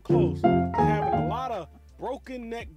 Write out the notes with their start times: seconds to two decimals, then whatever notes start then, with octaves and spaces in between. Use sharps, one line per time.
0.09 F2 D3 F3
0.43 F2 C3 F3 F5
0.74 A#5
0.78 D#2 D#3 G#4 G#5
1.02 G5
1.13 D#2 D#3 F5